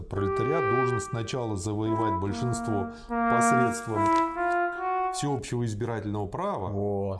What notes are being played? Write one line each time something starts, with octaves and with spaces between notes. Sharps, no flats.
G4
E4
A#3
A#3
E4
F4
F#4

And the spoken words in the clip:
Пролетариат должен сначала завоевать большинство посредством всеобщего избирательного права, Вот.